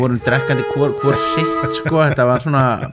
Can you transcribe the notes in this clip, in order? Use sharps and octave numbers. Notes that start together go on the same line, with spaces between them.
G#4 A#4
E4 A4 E5 D#6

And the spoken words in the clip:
vorum drekkandi hvor, hvor sitt sko, þetta var svona